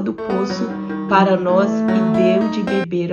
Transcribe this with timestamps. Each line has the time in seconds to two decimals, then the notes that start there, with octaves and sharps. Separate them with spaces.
0.18 A3
0.30 G3 B3
0.50 F#3
0.70 D#3
0.89 D#3
1.09 E3 F#3
1.48 E3 A3
1.88 F#3
2.14 E4
2.41 D#4
2.67 C4